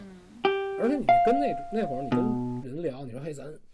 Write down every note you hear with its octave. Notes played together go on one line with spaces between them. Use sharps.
G4
F5
B2